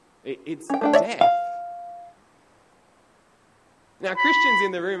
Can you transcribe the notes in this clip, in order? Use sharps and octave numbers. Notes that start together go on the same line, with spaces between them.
C#4 G5
A3 D4 G5
C#5 D5 E5
F5
B5